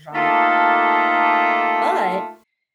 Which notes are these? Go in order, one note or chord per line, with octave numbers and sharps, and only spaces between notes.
A3 A#3 D#4 F4 G4 A4